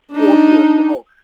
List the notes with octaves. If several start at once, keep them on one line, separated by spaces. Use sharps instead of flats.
D4 D#4